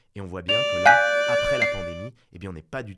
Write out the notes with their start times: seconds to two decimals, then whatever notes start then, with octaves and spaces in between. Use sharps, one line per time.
0.49 D5 F7
0.86 F5 G#5 F#6 G6 B6
1.62 C7